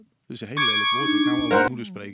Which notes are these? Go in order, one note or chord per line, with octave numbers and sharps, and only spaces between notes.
C#6 D6 G#6
D4 D#4
G#4 A#4 C5 F#5